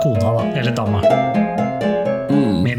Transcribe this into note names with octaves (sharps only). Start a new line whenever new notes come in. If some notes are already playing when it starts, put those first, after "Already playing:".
Already playing: E5
A#2
F3 G#3
A#2
F3 G#3
E5
C3 F5
F3 G#3
C3 F5
F3 G#3 D5
C3 C#5
F3 G#3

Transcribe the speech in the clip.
kona, da, eller dama. Mm. med,